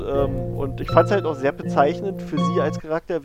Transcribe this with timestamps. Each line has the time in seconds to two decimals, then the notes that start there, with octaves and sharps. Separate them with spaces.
0.15 A#2 F3
0.88 A#2 F3 E6
1.63 A#2 F3
2.37 A#2 F3 C#6